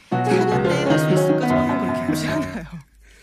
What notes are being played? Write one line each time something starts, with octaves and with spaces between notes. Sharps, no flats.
B2 F#3 F#4
F#3 G#4
F#3 F#4
C#2
F3 F4
C#2
C#4
D#3 D#4
F#3
C#4
D#3
B3
F#2
F#2
F#2
D#3
F#2